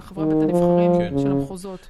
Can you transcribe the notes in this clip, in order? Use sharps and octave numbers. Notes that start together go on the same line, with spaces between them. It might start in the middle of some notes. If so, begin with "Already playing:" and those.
D#3
F3
C#3